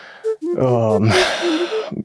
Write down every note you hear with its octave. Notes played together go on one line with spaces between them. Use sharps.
A4
D#4
F4
F#4
A4
F#4
F4
D#4
F4
A4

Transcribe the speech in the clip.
um,